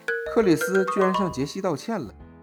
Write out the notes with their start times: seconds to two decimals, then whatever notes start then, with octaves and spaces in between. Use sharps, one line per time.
0.08 A#4 F#6 G#6
0.26 D#5
0.44 A#4
0.61 B4 F6 G6
0.75 B4 F6 G6
0.88 C#6 D#6
0.97 D#5 C6 D6
1.14 D#5 B5 C#6